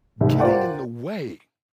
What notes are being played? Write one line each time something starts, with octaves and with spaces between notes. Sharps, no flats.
C2 G#2
F4 A#4 C5 D5 F#5 G5